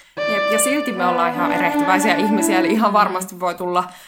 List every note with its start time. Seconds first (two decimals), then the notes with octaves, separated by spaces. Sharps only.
0.18 D5
0.97 B3
1.37 D4
1.98 D4
2.38 E4